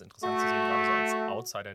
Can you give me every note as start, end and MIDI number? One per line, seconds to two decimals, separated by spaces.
0.23 1.34 57
0.23 1.47 66